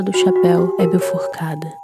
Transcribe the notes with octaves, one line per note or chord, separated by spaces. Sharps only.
F#4
F#4
G4
A#4
C#5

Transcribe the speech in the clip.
do chapéu é bifurcada.